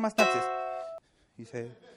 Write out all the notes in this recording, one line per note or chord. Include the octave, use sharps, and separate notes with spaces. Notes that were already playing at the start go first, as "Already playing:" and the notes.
F#4 C5 E5